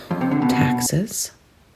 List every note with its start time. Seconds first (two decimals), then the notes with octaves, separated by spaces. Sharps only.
0.11 F2
0.21 C3
0.31 D3
0.42 B2
0.52 B2